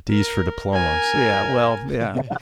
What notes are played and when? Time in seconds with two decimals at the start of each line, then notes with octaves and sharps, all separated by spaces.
0.10 A#4
0.74 A#4 G#5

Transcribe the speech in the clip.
D's for diplomas. Yeah, well, yeah.